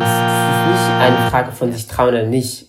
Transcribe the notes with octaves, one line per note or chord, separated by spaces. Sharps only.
A#2 F3 G5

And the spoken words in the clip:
Das ist nicht eine Frage von sich trauen oder nicht.